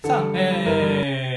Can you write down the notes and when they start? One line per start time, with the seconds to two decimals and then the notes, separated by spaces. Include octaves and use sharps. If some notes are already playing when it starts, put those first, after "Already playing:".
0.04 D3 A4
0.19 G3
0.35 G3
0.51 G3
0.65 G1 A#4
0.81 G3